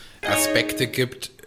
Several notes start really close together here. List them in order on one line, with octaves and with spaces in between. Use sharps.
G#4 D#5 D#4 C#5